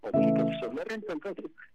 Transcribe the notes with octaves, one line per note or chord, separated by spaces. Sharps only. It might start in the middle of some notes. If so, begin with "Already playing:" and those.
C#3 E3 A3 E5